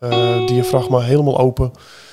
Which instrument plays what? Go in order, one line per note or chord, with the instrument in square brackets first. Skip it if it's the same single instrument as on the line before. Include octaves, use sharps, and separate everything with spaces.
[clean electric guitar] F#4